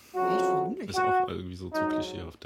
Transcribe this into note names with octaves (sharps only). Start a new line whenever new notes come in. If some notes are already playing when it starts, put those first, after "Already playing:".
F2 C#3 F#3 F#4
F#4
G#2 F#3 D#4